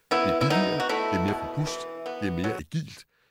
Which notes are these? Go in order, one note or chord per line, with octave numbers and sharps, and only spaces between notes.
B3 E4
E4
B3 D#4
F#4
A3 E4
B2
E3
B3
F#3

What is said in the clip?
Det er billigere, det er mere robust, det er mere agilt.